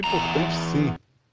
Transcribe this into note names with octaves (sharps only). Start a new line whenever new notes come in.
E2 A#5